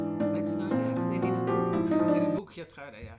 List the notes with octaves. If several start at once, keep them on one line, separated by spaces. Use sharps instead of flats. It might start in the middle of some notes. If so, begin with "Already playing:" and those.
Already playing: G#2 E3 D4
G#2 D4
E3
A#2 C4
F3
A#2 F#4
F3 G4
G#2 E4
D#4
F3
D4